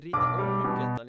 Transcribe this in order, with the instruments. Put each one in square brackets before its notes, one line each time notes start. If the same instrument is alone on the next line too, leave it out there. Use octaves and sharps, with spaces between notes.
[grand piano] B1 D6
G3
B2